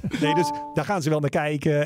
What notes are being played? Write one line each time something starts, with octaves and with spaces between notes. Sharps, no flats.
D4